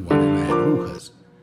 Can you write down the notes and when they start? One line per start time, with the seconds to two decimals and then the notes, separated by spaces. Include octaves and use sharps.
0.11 G2 D3
0.48 F3 A#4 D6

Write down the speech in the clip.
o arena de brujas